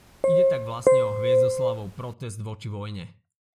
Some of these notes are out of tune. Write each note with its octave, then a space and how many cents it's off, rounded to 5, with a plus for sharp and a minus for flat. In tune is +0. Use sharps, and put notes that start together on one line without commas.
C5 +45
C5 -10